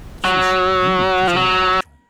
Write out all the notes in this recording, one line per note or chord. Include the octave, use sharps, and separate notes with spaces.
F#3
F3
F#3